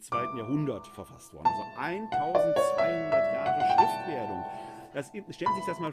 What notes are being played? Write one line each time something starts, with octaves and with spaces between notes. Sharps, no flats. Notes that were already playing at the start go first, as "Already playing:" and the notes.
D6
A5
F#5
D5
C#5
E5
E5
F#5
F#5
G5
A5
B5